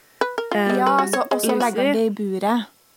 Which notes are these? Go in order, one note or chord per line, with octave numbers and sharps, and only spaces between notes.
B4
A#4
F4
G#3
B4
F#4
C#5
G#3
B3
F#4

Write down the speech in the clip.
um, ja, så, og så legger han det i buret